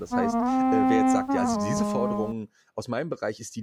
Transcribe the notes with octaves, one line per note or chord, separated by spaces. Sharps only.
B3
A#3
A#3
B3
C4
C#4
B3
A#3
G#3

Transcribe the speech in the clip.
Das heißt, äh, wer jetzt sagt, ja, also diese Forderung aus meinem Bereich ist die